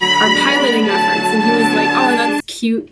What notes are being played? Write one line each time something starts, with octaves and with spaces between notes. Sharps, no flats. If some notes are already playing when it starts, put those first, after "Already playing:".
Already playing: D3 F#3 A3 B5
G#3 B3 D4
D3 F#3 A3 A5
D3 F#3 B3 A5
G#3 D4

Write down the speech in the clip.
our piloting efforts, and he was like, "Oh, that's cute.